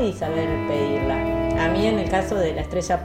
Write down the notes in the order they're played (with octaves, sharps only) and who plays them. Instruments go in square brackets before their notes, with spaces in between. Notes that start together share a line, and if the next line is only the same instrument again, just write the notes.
[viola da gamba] G#2 E4